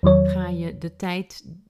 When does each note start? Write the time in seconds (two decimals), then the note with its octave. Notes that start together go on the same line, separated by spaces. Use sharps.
0.03 E2 D#3 F#3 C#5